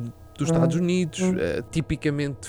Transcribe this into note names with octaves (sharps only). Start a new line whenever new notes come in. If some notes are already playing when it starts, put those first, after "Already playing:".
E3
F#3